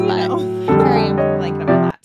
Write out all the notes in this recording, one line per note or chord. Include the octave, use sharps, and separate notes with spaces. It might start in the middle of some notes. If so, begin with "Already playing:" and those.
Already playing: A2 F#3
F2 D3 G3 A4
G#4
G4 A4
C#5 D#5
C3 F3 D5 E5